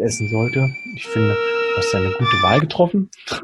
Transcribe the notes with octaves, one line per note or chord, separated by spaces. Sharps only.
D7
A#4 E6
D6 A6